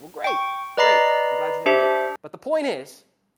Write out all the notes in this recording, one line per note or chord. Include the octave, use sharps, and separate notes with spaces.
G5 C#6
B4 D5 D#5 A#5 B5 C7
D4 G4 C5 E5